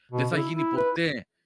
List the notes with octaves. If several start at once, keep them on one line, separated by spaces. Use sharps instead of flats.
B2
E4
E4
B4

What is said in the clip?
Δεν θα γίνει ποτέ